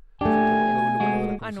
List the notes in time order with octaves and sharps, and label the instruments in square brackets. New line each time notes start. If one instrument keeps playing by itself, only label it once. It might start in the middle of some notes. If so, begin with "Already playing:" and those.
[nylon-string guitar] A3 D4 [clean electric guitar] G4 [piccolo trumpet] G#5
[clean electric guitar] G#3 F#4